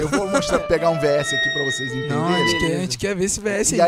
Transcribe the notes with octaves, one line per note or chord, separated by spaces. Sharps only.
D5
E5
A#6
A4
B5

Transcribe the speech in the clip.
Eu vou mostrar, pegar um VS aqui pra vocês Não, a entenderem. gente, quer, a gente quer ver esse VS E aí.